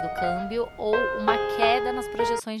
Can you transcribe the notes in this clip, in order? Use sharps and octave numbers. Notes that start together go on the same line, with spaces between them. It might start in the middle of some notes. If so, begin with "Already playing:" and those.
Already playing: D#5 F#5
F#5
F5
C5
G#4
G#4
A#4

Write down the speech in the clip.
do câmbio ou uma queda nas projeções